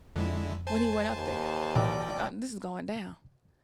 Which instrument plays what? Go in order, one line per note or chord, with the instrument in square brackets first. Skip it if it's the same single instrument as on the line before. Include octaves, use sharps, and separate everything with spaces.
[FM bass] F2 [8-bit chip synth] D3 G#3 E4
[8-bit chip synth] C5 G#5 A5
[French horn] D#2
[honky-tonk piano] B1 [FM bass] E3 [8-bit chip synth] D5 G5 D6